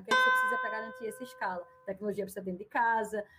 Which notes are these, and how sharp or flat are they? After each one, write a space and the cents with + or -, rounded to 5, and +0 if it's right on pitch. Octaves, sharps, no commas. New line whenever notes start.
C5 -40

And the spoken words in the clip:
O que é que você precisa para garantir essa escala? Tecnologia precisa dentro de casa.